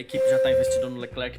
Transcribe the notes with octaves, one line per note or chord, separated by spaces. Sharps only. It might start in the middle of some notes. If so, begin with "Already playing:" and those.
C5